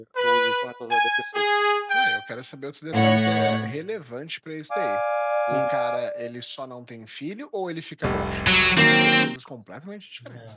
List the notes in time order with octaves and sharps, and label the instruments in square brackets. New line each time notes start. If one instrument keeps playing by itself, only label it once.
[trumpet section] B4
G#5
G#4
G5
[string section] A2 C#5 F#5
[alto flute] D5 [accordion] F5 G#5 D6
[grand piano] F1 C2
[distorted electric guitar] F#3
[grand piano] D#3 F#3 A#3 [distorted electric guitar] C4